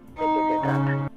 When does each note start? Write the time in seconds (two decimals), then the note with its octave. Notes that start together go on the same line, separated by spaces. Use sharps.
0.17 D#4
0.61 C#3